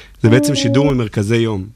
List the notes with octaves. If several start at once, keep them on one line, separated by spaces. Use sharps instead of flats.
D4
C#4